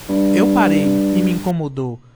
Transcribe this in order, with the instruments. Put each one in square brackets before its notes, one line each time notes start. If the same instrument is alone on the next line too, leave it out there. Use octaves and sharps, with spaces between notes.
[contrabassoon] G2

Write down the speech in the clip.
Eu parei e me incomodou